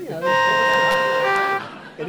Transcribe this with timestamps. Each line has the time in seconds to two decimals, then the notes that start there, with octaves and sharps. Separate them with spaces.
0.23 C5 A#5
1.24 G4